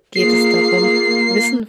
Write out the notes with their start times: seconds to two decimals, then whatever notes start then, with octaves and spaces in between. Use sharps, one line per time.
0.16 A#3 F4 G#4 C7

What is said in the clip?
geht es darum, Wissen